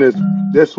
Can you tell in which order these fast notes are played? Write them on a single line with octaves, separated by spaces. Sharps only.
G3 D#3 E3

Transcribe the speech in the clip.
is this